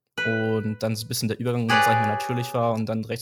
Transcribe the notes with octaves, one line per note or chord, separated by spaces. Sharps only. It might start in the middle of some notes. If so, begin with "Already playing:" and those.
B4
G4 G#4 B4 C#5 D5